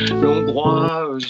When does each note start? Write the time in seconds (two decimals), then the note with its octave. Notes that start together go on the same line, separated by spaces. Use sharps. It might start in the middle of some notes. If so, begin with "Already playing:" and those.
Already playing: A1 A2 A3
0.11 F#4
0.22 A4
0.64 C#3 E3 A3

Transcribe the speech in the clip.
hongrois,